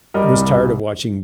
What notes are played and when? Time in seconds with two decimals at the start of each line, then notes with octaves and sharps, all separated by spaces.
0.14 G3 A#4 D#5
0.33 C2
0.52 C2